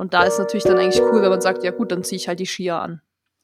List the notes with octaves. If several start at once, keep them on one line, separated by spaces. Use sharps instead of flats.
A#4 D5
F#4 D5
B3 A#4 B4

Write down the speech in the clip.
Und da ist natürlich dann eigentlich cool, wenn man sagt, ja gut, dann ziehe ich halt die Skier an.